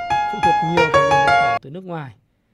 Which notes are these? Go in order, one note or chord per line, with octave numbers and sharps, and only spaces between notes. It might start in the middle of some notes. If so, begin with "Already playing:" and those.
Already playing: F5
G#5
G#5
A#4 A#5
C#5 C#6
G#5
F5